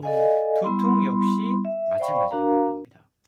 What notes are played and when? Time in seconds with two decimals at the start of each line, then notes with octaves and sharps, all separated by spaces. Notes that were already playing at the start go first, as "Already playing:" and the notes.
0.03 A4 D5 D#5 F5 G#5
0.64 G3 B3 E4 B5 C6
1.65 E5
1.99 C5 D5 F5 G5 B5 C#6
2.31 D4 F#4 A#4 F5 A#5